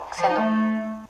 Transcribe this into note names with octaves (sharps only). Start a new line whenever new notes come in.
F3
D#4
A3